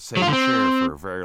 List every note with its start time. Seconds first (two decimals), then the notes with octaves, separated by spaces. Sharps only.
0.17 F#3
0.22 F4
0.27 D3
0.33 C4